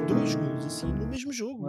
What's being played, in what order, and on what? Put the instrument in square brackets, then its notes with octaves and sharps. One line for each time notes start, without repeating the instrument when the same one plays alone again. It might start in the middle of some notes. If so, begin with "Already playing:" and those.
Already playing: [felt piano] D3 E3 A#3
[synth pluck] B2 G#3 B3 [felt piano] D#3
[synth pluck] C#2 C#3 F#3 B3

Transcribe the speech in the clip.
dois golos assim no mesmo jogo.